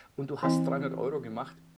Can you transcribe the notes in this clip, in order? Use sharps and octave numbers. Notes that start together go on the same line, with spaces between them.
E3 C4 E4 D#5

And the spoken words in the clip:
und du hast 300 Euro gemacht.